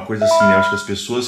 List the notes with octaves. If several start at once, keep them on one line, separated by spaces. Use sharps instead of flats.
E5
B5
F6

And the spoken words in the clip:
coisa assim, né? eu acho que as pessoas